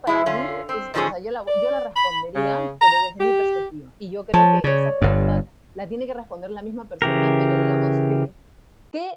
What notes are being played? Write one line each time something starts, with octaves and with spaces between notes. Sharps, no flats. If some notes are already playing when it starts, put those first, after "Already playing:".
B2 G#3 E4
D3 C#4 F4
C4
G#2 D3 F3 F#3 C#4 G#4
D5
B5
C#3
A#5
G4
F3 C#5 A5
C#3 C#5 D5
G1 G2
C#3 E3 G4 A#4